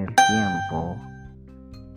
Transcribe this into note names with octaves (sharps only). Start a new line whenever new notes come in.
G5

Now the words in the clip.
el tiempo,